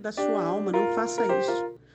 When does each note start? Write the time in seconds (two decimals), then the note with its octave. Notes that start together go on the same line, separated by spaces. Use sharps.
0.17 D4 G4
0.74 F4 A#4
1.18 A#4
1.29 G4 C5
1.48 F4 A#4